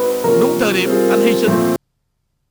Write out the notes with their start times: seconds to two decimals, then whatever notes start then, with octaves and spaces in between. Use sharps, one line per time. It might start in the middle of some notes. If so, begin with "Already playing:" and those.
Already playing: G#3 C4 D#4 F#4 B4
0.24 C3 F3 A#3 C#4 F4 A#4
0.85 G3 C4 F4 G#4
1.46 A#2 F3 A3 C4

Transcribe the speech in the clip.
Đúng thời điểm anh hy sinh.